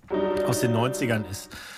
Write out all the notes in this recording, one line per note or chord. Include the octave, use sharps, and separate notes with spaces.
F#3 G3 D4 D#4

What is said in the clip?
aus den 90ern ist,